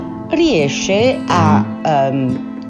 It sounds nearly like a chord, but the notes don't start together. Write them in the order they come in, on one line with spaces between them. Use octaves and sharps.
C4 G#3 G#2